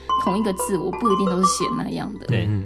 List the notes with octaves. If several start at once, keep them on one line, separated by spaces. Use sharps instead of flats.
C6
F#4 B5
B4 B5
F#4 A5
D6
C6
B4 E6
D6
F#4 C6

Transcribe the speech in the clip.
同一个字，我不一定都是写那样的，对